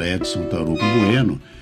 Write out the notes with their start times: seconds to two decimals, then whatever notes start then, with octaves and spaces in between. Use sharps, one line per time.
0.21 E4 F#4 D5
0.77 B3 F4 D#6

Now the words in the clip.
Edson Taroco Bueno,